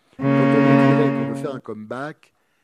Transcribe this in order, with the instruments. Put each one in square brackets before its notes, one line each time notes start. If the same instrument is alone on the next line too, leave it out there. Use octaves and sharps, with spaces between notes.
[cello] C#3 A#3